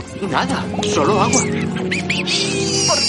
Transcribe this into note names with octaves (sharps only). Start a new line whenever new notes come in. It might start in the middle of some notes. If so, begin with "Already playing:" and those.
Already playing: C5
F2 C#3 F#3
G2 D#3 G#3 B3 G#4
D#2 C#3 F#3 A#3 C#4
G#2 D#3 F#3 A#3
E2 B2 F#3 F#4
F#2 D3 F#3 F4
C3 E3 G#3 C#4 G4
F#2 C#3 E3 G4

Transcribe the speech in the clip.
Nada, solo agua. ¿Por